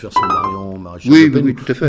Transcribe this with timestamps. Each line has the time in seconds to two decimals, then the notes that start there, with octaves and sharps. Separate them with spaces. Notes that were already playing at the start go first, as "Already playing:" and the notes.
0.16 B5
0.23 E6
0.30 D#6
0.37 D6
0.44 C6